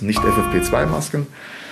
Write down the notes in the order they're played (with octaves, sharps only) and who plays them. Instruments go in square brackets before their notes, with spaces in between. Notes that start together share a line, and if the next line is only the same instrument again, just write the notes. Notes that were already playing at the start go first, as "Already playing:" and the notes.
[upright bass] F1 C2 [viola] F4 [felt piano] C#6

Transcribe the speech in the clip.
nicht FFP2-Masken.